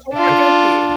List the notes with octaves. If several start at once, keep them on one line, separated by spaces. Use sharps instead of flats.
D4 F4